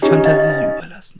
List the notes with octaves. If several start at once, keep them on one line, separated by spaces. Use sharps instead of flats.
C#4 D#4 G4
D#5
D#5